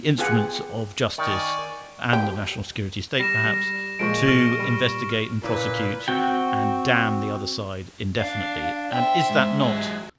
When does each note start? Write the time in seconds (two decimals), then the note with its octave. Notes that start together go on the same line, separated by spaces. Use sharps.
0.18 B3 F4 G4 G#4 F#5 G#5
1.18 D#3 D5 G#5 C#6
2.13 G4
3.19 G3 A#6 E7
3.46 G3
3.99 A#2 F3 G#3 C#6 D7
4.28 F6
4.59 G3
5.43 A#2 C#3 E4 B4 D5
6.08 C4 F#4 G5
8.19 D4 F5
8.92 C5 E5 G5
9.30 G#2
9.61 F#3 G#3